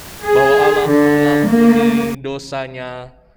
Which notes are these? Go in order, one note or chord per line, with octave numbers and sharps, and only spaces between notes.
G#4
D3
A#3